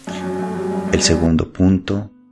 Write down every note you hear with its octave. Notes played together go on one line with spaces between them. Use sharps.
F#2 D4
C#4
F#3
C#4
F#2 A3
F#3 G3
F#2
F#2
D4